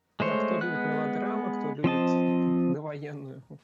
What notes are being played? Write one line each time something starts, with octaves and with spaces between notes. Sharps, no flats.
G#3 A3 C5 C#5
G#3 B3 F#6
F3 C4 D#5 A5